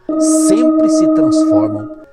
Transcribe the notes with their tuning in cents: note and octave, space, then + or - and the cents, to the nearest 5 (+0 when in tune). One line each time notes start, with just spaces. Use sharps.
D#4 +10